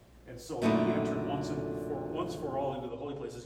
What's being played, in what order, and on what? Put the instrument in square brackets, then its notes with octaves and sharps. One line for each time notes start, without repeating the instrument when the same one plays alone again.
[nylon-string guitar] F#2 A#2 D3 A3 D#4 E4